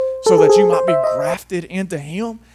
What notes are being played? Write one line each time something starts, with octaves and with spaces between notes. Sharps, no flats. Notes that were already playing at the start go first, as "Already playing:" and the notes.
Already playing: C5
A4
G#4
G#4
C5
E5
D#5